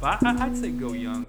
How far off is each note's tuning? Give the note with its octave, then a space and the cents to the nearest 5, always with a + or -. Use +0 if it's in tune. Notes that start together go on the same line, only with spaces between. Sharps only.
B3 -15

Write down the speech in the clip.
but I, I'd say go young.